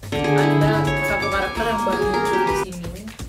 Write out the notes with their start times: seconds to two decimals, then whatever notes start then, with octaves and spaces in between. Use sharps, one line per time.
0.12 D3
0.24 G#4
0.43 E4
0.68 E4
0.87 C#5
1.22 D6
1.42 G#5
1.57 A#3
1.92 G#4
2.14 A#4
2.33 G4
2.47 B4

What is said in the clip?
Ada satu karakter yang baru muncul di sini.